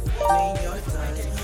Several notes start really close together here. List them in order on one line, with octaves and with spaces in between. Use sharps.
D5 A#5 G5